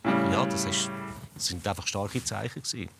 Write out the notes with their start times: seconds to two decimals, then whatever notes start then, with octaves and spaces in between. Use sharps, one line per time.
0.04 A2 C#3 G3